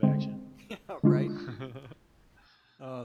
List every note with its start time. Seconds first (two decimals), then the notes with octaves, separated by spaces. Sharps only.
0.03 D3 G#3 C4
1.04 D3 G#3 D4 F4